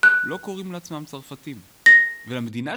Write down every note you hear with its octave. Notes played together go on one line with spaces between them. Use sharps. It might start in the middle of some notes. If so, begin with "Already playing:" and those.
F#6
A#6